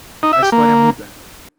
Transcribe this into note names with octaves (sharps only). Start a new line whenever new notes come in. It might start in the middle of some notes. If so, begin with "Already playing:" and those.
D#4
E5
G4
A#3